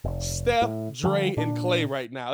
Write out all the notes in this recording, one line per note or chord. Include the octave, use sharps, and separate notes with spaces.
F1
A2
D3 D#3 F3 G3
A#2 D4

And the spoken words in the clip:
Steph, Dre, and Klay right now.